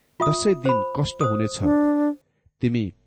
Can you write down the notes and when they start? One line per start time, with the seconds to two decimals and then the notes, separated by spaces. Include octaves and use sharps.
0.20 F4 E5 D#6
0.65 C5 B5
1.21 C5 D#6
1.62 D4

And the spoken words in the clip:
दसैँ दिन कष्ट हुनेछ। तिमी